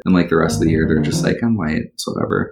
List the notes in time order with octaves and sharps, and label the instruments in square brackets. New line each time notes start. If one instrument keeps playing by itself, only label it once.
[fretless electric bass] G#1 A#3
A1 G2 G3
D1 E2 G3
D3 A#3
D#3 F3 A#3 C4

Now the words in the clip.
And like the rest of the year, they're just like, I'm white, it's whatever.